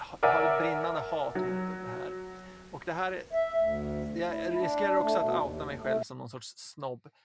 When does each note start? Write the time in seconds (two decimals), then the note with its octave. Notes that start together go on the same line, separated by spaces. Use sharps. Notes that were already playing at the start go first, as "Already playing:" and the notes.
0.23 A#4 C#5 D5 E5 F#5 G#5
1.35 F#3
3.33 E5
3.57 D2
4.26 E4
4.59 D4
5.00 A3
5.20 B2
5.37 D#2
5.83 A3